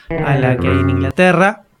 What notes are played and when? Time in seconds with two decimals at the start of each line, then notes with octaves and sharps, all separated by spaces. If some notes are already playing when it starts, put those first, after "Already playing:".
0.11 E3
0.18 D#3
0.27 D3
0.34 C#3
0.43 C3
0.51 B2
0.59 F2
0.66 F#2